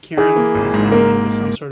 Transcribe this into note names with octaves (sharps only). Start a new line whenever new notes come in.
E3 G#4
A#3
G#1
G#2
A#3 A#4